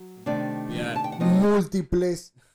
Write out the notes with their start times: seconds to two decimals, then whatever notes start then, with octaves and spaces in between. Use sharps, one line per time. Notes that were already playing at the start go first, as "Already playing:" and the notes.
Already playing: F#3
0.26 C3 D#3 A3 C4 D4 D5
0.96 A5
1.04 G5
1.12 F#5
1.20 C3 F#3 A3 C4 D#4 D#5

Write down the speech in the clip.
como tapear. múltiples